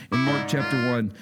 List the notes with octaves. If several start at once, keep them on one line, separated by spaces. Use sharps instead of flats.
E4 D6 C#7
G#2 D5 G7
F4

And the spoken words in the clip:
in Mark chapter 1,